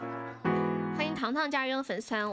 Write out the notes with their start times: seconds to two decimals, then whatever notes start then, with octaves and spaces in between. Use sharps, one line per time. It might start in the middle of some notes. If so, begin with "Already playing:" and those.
Already playing: A#2 A#3 C#4 E4
0.45 G#2 E3 B3 F#4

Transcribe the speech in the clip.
欢迎糖糖加入粉丝团。